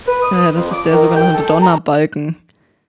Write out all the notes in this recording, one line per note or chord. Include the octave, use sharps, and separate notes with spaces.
B4
D#6
F2
D6
D#3
G5
A4
A#5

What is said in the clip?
Äh, das ist der sogenannte Donnerbalken.